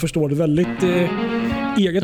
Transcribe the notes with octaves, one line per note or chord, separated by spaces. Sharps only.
A#2
C#3
F#3
G#3
A#3
A#3
A#2
C#4